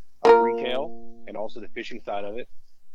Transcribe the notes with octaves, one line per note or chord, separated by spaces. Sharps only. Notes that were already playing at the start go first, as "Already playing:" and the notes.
A#3 F4 A#4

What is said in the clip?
of retail and also the fishing side of it.